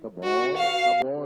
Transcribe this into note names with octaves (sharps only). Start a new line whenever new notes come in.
F#4
F5